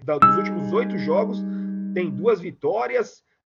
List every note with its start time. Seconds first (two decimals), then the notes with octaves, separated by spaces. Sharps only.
0.22 G3 D#4 G#4 E6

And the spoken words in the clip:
dos últimos oito jogos, tem duas vitórias,